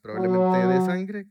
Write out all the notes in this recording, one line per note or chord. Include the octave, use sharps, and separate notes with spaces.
F#3